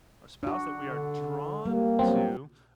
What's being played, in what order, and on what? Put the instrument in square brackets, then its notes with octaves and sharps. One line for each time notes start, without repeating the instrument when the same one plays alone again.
[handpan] D4 F#4
[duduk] D3
[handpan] G3 [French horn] A#3
[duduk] F#3 [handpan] G3 B3 [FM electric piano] C4